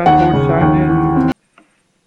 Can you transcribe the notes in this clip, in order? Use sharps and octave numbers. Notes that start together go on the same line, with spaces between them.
D#2 F#5
C#3
D#2
E3
C4